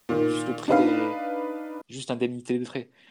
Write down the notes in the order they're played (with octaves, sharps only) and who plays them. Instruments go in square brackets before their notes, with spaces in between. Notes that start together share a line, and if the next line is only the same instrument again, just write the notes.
[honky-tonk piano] A#2 D#3
D4 D#4 B4 F5